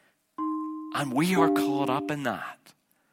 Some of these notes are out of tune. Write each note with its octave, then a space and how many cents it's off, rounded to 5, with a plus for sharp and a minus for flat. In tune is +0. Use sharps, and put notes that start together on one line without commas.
D#4 +0 C6 +0
D4 +0 G4 +0 F5 +0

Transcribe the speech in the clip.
And we are caught up in that.